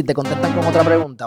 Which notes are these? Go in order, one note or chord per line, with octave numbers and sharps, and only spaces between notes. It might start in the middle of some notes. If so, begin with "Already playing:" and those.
G#2 C4
C#4
G#2
D#4
E3 D#4
E4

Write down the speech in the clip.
y te contestan con otra pregunta,